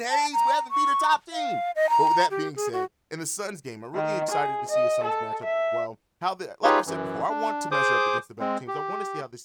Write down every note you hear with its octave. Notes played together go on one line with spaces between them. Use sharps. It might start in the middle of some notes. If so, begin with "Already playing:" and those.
A5
A#5
C#6
F5
D#5
A#5
G4
G#4
F#4
D#3
G#4
D#5
A4
E5
D#4 F4 G4 G#4 B4 C#5
F#2 E3
D4
G#4 C5 D6 D#6 G6
G#3 C4
G4